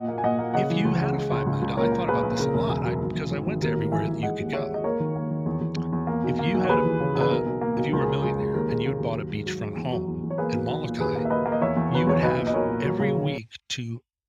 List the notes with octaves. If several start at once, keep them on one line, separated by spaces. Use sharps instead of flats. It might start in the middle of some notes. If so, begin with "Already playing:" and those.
Already playing: A#2 D#5 F#5
A#3
G#5
A#2 D#5 F#5
A#3
C#3 D#5 F#5
E3
C#2
C#3
G#3
C#2
C#2
C#2
A#2 A#4 C#5
A#3
A#3 G#4 B4
A#1
C#3 A#4
E1
C#3 G#4
F#3
G#1
G#1
G#1
G#1
D#2 A#4
D#2
E3 E5 G#5
E3
G#3 D#5 F#5
D#2
G#3 C#5 E5
G#3
D#5
A#3 A#4 C#5
D#3
A#3
D#3
E2
E2
E2
E2
A#3
B1
A#3
B1
C#5
D#2 G#4 B4
E3
C#3
C#3
B4
B1 A#4
B1
A#3
B1
C#2 A#4
G#4
C#3
C#2 G#4
G#3
D#2 A#4
G#3
C#3
D#2
F#3
G#2
F#3
G#2
E2
F#3
E2
E2
C#5
A#3 G#4 B4
B1
B1
A#2
D#2 G#4 B4
A#3
E5
A#3 B4 D#5
A#3
D#5
E2 C#5 E5
E2
B2 B4
E2 C#5
B1 B4 D#5
A#2
D#5
B1 A#4 C#5
A#2
F#3
C#3
C#3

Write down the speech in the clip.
if you had a 5 million dollar I thought about this a lot. I because I went to everywhere that you could go. If you had a uh if you were a millionaire and you had bought a beachfront home in Molokai, you would have every week to